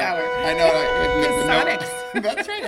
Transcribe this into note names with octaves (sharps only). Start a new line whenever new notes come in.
B4 F#5